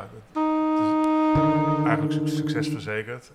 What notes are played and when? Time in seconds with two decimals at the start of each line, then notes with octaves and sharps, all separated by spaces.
0.36 D#4
1.35 D3 D#3